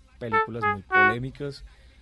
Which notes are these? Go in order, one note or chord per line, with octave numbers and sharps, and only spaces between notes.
A4
G#4
F#4